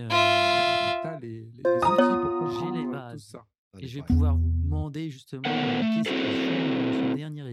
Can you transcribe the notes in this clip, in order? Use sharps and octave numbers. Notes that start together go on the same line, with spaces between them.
F4 E5
F4 C5
A#5 D#6
B3 C#5
E2 B3
A#2 D#3 B3 A4 A#4 F#5
A3
C4 E4 F#4 G#4 A4